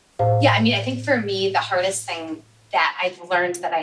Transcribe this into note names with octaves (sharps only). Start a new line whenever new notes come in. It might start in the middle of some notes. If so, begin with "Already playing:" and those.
A2 C5 F5